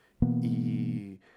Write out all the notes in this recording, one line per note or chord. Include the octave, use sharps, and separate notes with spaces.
B2 E3 A#3 B3